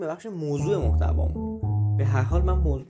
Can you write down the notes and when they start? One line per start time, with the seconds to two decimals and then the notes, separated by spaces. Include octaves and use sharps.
0.59 D3
0.82 D#2
1.35 A3
1.63 G#2
2.30 C#2